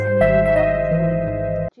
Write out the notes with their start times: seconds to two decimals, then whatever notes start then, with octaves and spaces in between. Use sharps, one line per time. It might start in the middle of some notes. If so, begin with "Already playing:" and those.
Already playing: G#2 C5
0.21 G#1 E5
0.46 E5
0.56 G#2 D#5
0.91 E3
1.27 G#2